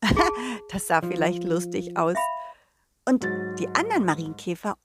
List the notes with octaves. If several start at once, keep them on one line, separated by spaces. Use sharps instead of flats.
G#4 A5
F3
E5 F5 B5
G#2 F#3 A6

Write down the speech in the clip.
das sah vielleicht lustig aus. Und die anderen Marienkäfer